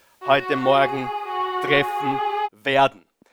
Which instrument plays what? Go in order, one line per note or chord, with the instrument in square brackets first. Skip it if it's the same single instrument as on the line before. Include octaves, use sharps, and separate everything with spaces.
[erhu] F#4
G#4
F#4
G#4